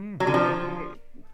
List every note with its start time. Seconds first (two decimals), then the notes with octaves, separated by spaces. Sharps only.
0.20 F#3
0.27 D3
0.34 F3